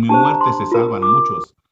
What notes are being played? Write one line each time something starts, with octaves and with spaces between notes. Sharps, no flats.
D4 G4 C5 A5
A#5
C6
F4 A#4
D6